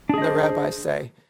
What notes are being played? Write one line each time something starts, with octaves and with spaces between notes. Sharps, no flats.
D4 G#4 C5 D#5